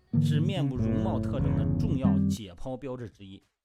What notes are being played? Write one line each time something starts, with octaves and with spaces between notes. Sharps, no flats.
G#2 D3 E3 A#3
C#3
F#1 A2
G1 E2 C#3
F#2 D#3 G3 C4